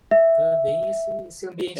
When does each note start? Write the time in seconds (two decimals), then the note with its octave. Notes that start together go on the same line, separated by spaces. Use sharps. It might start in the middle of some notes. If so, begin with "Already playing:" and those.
0.11 E5